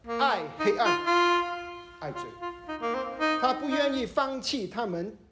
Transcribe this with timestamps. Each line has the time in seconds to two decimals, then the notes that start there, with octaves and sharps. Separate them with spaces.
0.07 A#3
0.60 D#4
0.85 F4
1.06 F4
2.15 F4
2.42 F4
2.68 D#4
2.81 A#3
2.94 C4
3.20 D#4
3.71 D#4